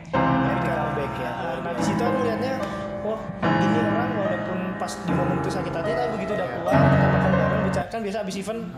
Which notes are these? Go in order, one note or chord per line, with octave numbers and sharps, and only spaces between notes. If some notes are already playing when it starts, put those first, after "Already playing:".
C#2 C3 E3 C5
A1 G#2 E3 B4
C5
D5
A#1 G#2 E3
D#5
F1 D#2 C#3 E3
D#5
E5
E5
D#5
D#5
F#1 E2 C#3 E5
D#5
D5
C#5
C5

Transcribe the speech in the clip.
Epic comeback ya, Nah, Nah, di situ aku ngelihatnya, wah ini orang walaupun pas di momen itu sakit hati, tapi begitu udah Iya. keluar kita makan bareng, bercanda kan biasa abis event